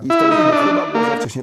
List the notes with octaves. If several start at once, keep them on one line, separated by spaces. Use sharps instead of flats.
E4
D#4
D4
A#3